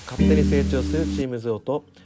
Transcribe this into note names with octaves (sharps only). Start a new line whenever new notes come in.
D#2 D#3 G3 A#3 D4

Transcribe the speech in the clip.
勝手に成長するチーム像と